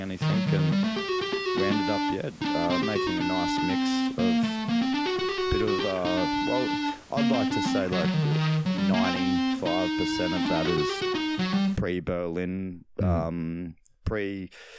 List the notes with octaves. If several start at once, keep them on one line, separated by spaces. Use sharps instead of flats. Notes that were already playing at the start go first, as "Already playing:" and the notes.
D#3
F#3
D#3
D#3
G3
A3
G4
F#4
G4
G4
F#4
F#4
D4
D#4
D4
C4
G4
F#4
D#4
D4
D4
C4
A#3
A3
A#3
C4
D4
F#4
F#4
G4
F#4
F#4
G4
D#4
D4
A#3
C4
D4
C4
F#3
F#3
D#3
D3
D#3
F#3
G3
A#3
C4
C4
D#4
C4
D4
D#4
F#4
F#4
G4
F#4
D#4
F#3
G3